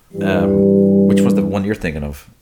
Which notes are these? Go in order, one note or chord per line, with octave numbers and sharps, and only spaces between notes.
G2 E3 G3